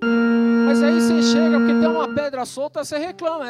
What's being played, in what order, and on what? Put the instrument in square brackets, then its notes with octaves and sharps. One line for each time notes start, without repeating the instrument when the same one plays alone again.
[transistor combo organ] A#3 F6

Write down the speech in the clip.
Mas aí você chega, porque tem uma pedra solta, você reclama.